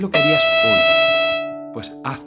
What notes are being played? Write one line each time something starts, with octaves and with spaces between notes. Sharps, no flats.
E5